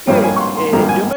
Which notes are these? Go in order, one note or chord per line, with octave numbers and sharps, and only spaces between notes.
G#1 G2 F3 A#3 C#5
G#5
C#6
C6
C6
G#1 G2 F3 A#3 A#5
G#5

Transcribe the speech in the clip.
que eh, yo me